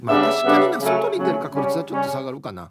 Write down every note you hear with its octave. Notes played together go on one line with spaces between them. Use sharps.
C#3 G3 B3 D4 E5
C#3 G3 B3 D4
C#3 F#3 A3 C#4
C#3 F#3 A3 C#4
C#3 G3 C#4
C#3 G3 C#4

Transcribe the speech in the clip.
まあ確かにな。外に出る確率はちょっと下がるかな。